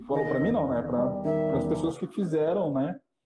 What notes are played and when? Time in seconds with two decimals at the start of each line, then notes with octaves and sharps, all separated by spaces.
0.13 D#3 D#5
0.41 E2
0.69 E2
0.97 G3
1.25 D#3 E5
1.53 E2